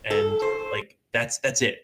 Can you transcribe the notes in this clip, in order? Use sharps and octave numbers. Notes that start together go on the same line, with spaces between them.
A4
C5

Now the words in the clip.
And like that's that's it.